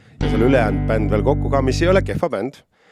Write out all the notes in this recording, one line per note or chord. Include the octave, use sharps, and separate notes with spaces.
G1 D3 B3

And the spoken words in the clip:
ja seal ülejäänud bänd veel kokku ka, mis ei ole kehva bänd,